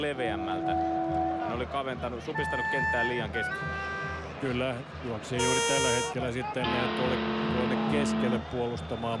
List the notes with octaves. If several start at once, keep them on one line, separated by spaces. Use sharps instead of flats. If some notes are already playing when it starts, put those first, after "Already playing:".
E4 F#5
A5
F#5
G4
A#4
A3 F4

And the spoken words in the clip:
leveämmältä. Hän oli kaventanut, supistanut kenttää liian kesken. Kyllä, juoksee juuri tällä hetkellä sitten tuolle, tuonne keskelle puolustamaan,